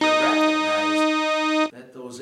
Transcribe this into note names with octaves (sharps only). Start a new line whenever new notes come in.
D#4 D#6